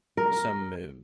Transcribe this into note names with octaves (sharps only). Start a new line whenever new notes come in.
A#4